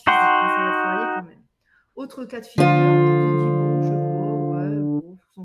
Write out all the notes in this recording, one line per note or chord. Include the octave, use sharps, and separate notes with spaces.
D#4 F#4 F#5 G5 C6
D3 F3 F4